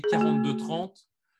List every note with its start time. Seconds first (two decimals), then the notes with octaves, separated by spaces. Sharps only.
0.04 G#4
0.12 A3
0.21 F#4